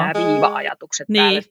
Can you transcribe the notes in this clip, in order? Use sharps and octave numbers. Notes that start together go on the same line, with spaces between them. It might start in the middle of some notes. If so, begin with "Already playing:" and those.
G#3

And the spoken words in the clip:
nämä viiva-ajatukset Niin, päälle.